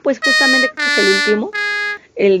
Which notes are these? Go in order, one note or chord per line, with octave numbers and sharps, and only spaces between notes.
D#5
D4
G#4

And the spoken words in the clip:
pues justamente creo que es el último, el